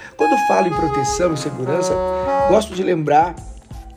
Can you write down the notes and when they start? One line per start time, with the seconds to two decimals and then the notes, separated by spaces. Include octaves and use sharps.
0.20 G#5
0.70 G#4
0.92 G#4
1.22 F2
1.65 F#3
2.26 C#4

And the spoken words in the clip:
Quando falo em proteção e segurança, gosto de lembrar